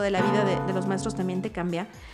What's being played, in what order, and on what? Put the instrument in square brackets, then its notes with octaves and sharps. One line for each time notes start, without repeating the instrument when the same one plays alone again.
[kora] C#3 G#3 A3 B3